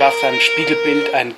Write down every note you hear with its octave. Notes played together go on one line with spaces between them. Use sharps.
A#4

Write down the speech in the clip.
warf seinem Spiegelbild einen